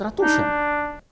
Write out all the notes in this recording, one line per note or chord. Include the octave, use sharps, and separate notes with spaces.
D4 D#4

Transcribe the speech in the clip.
ratuszem.